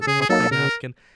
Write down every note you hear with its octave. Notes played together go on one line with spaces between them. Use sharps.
A4
C#3 G#4
G#4
F#3 A#3 D#4 A4
C#3 A#4